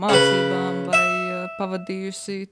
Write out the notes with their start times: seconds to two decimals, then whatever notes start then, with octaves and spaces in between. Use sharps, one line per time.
0.09 C#3 B4
0.93 E5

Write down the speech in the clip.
mācībām vai eh, pavadījusi